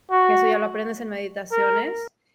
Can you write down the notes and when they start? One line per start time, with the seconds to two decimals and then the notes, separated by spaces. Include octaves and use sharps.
0.11 F#4
1.52 A#4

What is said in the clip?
que eso ya lo aprendes en meditaciones,